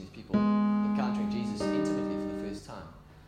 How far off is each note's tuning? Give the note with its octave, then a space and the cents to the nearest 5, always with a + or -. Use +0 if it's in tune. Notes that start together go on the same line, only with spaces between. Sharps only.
G#3 +0 B3 +0
G3 +0 D#4 -25